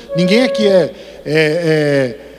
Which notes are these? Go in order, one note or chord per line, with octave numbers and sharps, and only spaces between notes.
C#5